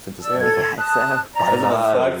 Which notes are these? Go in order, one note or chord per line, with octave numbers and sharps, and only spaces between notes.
D5 A5 E6
A4 G#6
A5 D#6 F#6
D5 A#5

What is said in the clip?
finde das Ja. einfach. ja, ist äh, Also man fragt